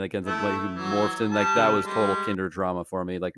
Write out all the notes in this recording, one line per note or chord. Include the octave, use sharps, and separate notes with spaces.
A3 E4
E3 F#3
G3 A5
G3 G#3